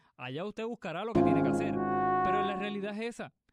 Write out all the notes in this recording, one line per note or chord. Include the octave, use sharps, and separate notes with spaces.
G#1 G#3 C#4 F4
F#4